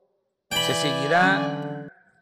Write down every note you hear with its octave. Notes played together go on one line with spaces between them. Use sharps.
E3 D5 G5 G#5 B5
D3 E3 F#3 C#4